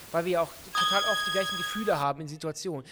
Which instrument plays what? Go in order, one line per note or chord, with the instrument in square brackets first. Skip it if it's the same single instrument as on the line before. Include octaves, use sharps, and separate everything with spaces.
[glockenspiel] D#6 G7 [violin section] G#6